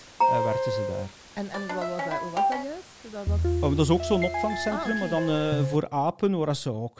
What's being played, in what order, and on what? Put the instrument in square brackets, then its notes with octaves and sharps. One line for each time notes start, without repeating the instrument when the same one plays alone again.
[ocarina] C5 [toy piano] A#5
[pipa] D5
D4
E5
C#4
E4
G4
C#4
[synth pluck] E2
F4
E5
C7
G#5
A6
G#6
C5
C#3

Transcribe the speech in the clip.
eh werkte ze daar. En, en wat, was dat, wat was dat juist? Dat was... Oh, dat is ook zo'n opvangcentrum, Ah, maar dan eh, voor apen, waar ze ook